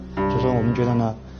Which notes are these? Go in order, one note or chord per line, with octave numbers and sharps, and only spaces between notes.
G2